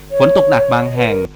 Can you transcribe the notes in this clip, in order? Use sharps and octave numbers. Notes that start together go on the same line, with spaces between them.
C#5
C#5
D#5
B4
A#4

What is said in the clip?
ฝนตกหนักบางแห่ง